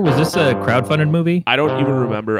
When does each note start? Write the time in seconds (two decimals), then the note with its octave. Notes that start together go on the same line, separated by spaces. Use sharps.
0.05 F2 D3 D#3 F3 A#3
0.33 G2 F3
1.64 G#2 C3